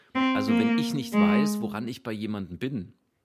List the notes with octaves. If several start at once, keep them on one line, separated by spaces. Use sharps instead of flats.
C4
A#3
G#3